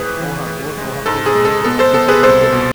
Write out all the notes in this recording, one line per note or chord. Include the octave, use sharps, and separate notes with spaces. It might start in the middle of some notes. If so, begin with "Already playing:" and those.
Already playing: F2 A2 G#4 B4
E3
A2
G#3
G#2 A4
G#4
G#3
A4
B3 A4
A4 C5
B3 A4
G#4 B4
C2 A4 C5
A4
B2